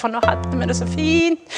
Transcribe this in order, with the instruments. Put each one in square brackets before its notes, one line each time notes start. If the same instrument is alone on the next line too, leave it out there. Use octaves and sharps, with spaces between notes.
[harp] F2 [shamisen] E5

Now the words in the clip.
For nå hadde vi det så fint.